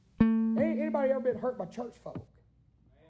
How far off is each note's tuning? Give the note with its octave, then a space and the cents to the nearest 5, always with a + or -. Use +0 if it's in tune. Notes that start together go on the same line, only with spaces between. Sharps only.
A3 +30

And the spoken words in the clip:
Anybody ever been hurt by church folk?